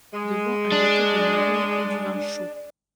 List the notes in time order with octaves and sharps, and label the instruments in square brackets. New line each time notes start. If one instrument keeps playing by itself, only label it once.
[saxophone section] G#3
[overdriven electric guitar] D4